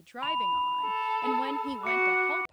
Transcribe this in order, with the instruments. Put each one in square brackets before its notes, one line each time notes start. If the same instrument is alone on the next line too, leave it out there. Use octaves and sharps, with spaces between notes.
[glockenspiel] B5 F7
[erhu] A4
[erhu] F#4 [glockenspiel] D6 C#7